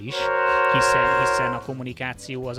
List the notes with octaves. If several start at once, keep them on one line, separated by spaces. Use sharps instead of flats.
F#4 A#4 C5 C#5